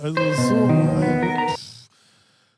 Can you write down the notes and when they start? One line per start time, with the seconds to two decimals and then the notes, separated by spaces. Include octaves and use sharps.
0.17 C5
0.38 B2
0.69 D#3
0.84 D#2
1.02 B3
1.23 A#4
1.38 A#5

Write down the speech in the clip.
Also so, also, pff.